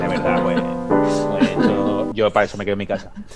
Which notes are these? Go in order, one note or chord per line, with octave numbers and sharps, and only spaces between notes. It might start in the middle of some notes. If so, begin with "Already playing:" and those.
Already playing: D3 F3 B3 F4
F3 B3 F4 C5
D3 G#3 D4 G4 B4
D#3 G3 B3